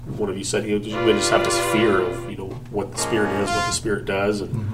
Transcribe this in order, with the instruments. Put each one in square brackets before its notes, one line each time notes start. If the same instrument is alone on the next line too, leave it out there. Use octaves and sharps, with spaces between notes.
[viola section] F4 G4 B4 D5
[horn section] F3 G#3 A#3 C#4
F4